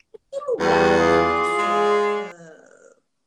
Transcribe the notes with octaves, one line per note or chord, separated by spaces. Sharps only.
E2 G3 F#4
F4 G#4 D5
G#3